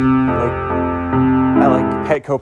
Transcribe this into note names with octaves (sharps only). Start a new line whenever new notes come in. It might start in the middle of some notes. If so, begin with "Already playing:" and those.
Already playing: C3
F2
F2
C3
G#3 E4